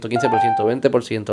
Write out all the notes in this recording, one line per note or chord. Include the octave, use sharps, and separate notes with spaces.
F5
A5
G5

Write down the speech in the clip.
15%, 20%,